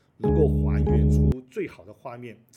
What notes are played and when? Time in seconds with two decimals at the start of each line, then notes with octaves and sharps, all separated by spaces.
0.24 D2 D3 G#3 G#4
0.87 D2 D3 G#3 G#4